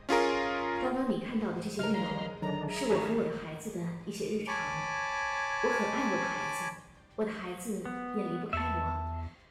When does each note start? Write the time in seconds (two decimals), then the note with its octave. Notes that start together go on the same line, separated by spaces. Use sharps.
0.09 C#4 F4 G#4 A#4
1.79 C#3 G#3 A#4 F6
1.94 F#3 G3 F5 A#5 C6
2.42 D3 D#3 F#3 D4 A#5
2.68 G#4 E5 A#5
2.90 G#1 A3
4.47 C#5 G#5 A5 B5 D6
7.85 B3
8.53 E2 E5 A5